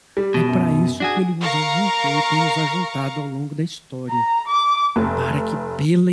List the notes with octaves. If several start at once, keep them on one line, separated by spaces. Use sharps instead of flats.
G3
B2
F#2
D4 F#4 G#4
A#4 F5 A#5 C#6
A#5
D6
F1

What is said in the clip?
É para isso que Ele nos ajuntou e tem nos ajuntado ao longo da história para que pela